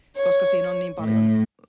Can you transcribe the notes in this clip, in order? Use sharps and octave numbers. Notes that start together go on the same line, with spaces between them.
C#5
A2